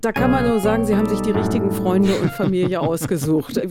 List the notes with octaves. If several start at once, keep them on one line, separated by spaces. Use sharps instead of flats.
B1 C#3 G#4 F5 G#5
B1 C#5 G5
G3 D#4 A4
F#2 A2
F5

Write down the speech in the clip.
Da kann man nur sagen, sie haben sich die richtigen Freunde und Familie ausgesucht versucht.